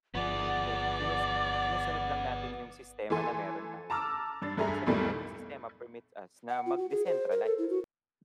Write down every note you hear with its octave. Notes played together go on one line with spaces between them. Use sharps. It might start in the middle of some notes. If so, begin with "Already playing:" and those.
G1 F3 B3 G#4 D5 F#5
E3 A3 A4 G#5 C6
A5 A#5 D6 E6 F6
G2 D4 A6
G2 A3 G#4 E5 A#5
B1 F2 A2 D#3 G3 A3
F#5
F4
F#4
G#4
C5
A#4
A4
E4
F#4